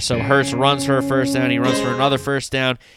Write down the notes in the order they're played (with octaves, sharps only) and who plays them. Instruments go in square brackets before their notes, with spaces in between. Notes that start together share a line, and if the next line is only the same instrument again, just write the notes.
[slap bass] F2 C#3 [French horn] C#4
[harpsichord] G#3 C5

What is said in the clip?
So Hurts runs for a first down. He runs for another first down.